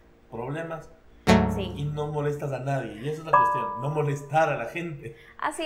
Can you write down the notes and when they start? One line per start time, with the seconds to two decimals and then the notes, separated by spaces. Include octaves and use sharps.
1.27 D2 G#2 F#3 A3
3.33 D5 A#5 B5 D6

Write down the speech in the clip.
problemas, Sí. y no molestas a nadie. Y esa es la cuestión, no molestar a la gente. Así